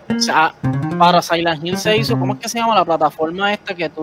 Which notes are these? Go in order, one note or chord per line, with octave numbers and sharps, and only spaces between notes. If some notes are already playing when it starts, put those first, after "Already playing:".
A#3
C3
C#3
D#3
F3
G3
F3
C#3
C3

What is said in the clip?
sea, para Silent Hill se hizo, ¿cómo es que se llama la plataforma esta que tú